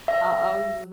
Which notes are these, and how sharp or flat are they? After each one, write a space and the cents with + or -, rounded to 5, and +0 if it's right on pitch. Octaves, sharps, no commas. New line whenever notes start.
E5 +30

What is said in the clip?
a, a